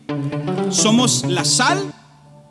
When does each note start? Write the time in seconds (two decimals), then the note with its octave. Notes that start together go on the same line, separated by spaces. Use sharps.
0.09 D3
0.17 C#3
0.32 D3
0.47 F#3
0.58 G3
0.68 F#3
0.78 E3
0.88 D3
0.99 C#3
1.09 B2
1.24 C#3
1.39 D3
1.69 D3